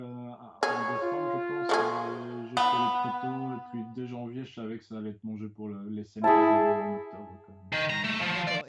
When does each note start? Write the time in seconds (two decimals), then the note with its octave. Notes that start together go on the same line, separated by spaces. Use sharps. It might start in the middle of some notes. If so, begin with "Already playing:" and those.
0.63 G#4 C#5
1.02 F4
1.69 F3 A3 G#4
2.57 B3
6.24 E4 G#4 A5
7.72 D#3
7.90 A#5
8.04 A3
8.21 F3
8.47 D5